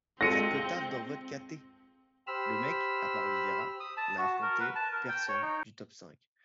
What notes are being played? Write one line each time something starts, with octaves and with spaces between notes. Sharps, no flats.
G#3 C4 F4 A4 A#6 C#7 D#7
G4 C5 B5 E6 F6
D#6
A5
F#4
A#4
B4
A5
A#4
G5
C#5
D#4